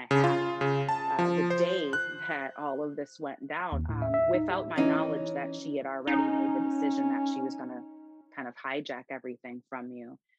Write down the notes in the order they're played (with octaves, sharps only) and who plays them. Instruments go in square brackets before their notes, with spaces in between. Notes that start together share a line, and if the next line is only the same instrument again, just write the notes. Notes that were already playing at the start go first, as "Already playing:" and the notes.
[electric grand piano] C#3
F4
C#3
A5
F3
C5
F#6
[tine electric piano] D#2
A2
E5
E5
D#4
G4
[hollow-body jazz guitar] E3 C#4 D#4
[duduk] C#4 [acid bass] D#4